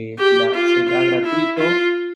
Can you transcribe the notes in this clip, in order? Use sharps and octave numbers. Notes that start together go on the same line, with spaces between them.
G4
F4
F4
E4
F4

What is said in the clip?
la, será gratuito